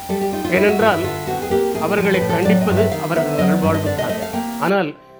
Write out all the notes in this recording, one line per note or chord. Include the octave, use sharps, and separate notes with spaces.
G3 A4
G4
D#4 F4
F4
G3 E4
F#4
G2 F4
E4
D3 F4
B3 F#4
G#4
A#3 G4
A2 G#4
F3
B4
A2
A4
F#3 D5
D#5
G2
E5
D#3 F5
B3 E5
F#3 D#5
D5
G2
D#5
D3 D5
D#5
A3 D#5
F5
A#3 G5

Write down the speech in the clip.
ஏனென்றால் அவர்களை கண்டிப்பது அவர்களது நல்வாழ்வுக்காக. ஆனால்